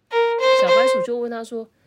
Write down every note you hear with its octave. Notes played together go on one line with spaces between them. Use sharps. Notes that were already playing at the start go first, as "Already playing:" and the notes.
A#4
C5
C5